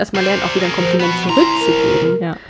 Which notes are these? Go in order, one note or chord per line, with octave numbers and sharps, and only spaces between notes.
G3 C5
G#4 A#4
F3 C5
B3 F#4 B5
C2 E4 A#5 C6
A#4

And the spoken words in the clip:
erst mal lernen, auch wieder ein Kompliment zurückzugeben. Ja.